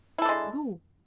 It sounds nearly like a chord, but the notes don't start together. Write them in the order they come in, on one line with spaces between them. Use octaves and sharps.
E4 A4 D4 G#3